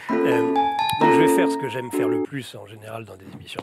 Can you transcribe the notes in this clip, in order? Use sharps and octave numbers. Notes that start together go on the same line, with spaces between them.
A#3 C#4 F4 A4 B5
A5
G#5
A5
A#3 C#4 F4 A4 A#5
D4 F#4 A4